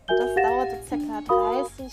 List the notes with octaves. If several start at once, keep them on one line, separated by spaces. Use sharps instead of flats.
F#4 A#4 E5 G#5 G6 G7
G4 F5 F#5 A6 A#6 E7
D4
F#4 A#4 F5 B5 D#6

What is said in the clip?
das dauert so circa 30